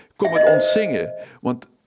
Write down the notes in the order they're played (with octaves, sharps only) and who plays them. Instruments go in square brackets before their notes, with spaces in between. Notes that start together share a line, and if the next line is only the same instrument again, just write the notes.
[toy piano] E5
D#5
C5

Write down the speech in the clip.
Kom met ons zingen, want